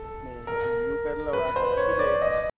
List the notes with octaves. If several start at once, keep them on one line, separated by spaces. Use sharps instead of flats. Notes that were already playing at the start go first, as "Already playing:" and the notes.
Already playing: A4
A#4
B4
C5
C#5
C#5
D5
D#5